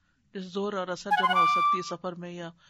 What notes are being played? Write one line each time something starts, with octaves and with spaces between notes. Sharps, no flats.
G#5
F#5
C6
F#5
D6